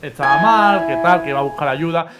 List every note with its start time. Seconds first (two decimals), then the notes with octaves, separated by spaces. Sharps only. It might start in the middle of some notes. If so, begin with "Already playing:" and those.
0.23 E4 G#5